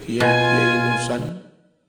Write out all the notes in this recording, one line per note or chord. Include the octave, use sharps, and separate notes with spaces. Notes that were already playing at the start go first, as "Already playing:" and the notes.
B2 F4 G#5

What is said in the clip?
kiai-kiai Nusan,